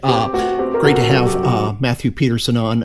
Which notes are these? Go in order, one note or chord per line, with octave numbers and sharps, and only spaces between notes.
C4 G4
A3 F#4
C4 G4
A#4
C3 F#4 A4
F#2 F#4 A4
G4
F#2
F#4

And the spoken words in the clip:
Uh, great to have uh, Matthew Peterson on.